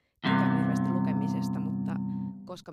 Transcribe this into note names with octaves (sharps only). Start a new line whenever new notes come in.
E2 G2 C3